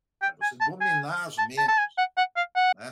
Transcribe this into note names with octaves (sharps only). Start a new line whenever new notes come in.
G5
G#5
A5
G#5
A5
A5
A5
G#5
F#5
F#5
F5
F#5